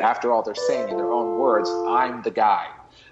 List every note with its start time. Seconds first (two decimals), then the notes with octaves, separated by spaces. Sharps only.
0.57 B4 D5
0.73 C5 E5
0.91 F4 A4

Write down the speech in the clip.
After all, they're saying in their own words, I'm the guy.